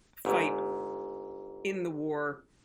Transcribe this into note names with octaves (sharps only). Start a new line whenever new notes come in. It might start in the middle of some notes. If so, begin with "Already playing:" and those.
G1 G#2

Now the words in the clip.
fight in the war